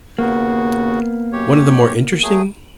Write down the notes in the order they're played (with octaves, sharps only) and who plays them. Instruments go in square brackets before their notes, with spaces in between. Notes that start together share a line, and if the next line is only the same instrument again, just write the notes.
[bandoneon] D#2 C#3 F#4 [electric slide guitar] A#3 B3
[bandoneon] F#2 G4 C#5
F#3 A3 G#4